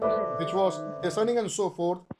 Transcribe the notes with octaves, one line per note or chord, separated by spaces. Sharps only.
A4 B4 C5 D5 E5 D6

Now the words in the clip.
विच was discerning and so forth